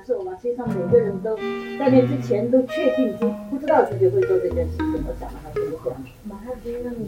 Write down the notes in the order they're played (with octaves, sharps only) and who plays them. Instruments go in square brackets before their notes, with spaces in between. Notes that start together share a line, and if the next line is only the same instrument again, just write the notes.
[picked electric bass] C#3 F#3 G3 A#3
[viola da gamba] A#3 G4
B2 A#3
[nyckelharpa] D#5
[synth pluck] G#3
C#5
A#2
A#4
E2
D#4
G1
G#4